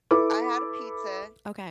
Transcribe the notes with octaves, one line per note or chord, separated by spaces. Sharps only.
E4 A4 B4 D6